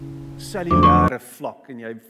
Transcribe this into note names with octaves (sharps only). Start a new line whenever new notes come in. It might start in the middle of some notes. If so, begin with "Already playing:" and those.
Already playing: C#3 E4
F2 D3 F#3 A3 D4 D6
C#6